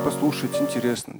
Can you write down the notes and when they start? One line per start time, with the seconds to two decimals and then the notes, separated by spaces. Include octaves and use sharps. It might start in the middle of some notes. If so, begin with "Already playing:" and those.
Already playing: C#3 F#3 A#3 C#4 D5
0.53 D5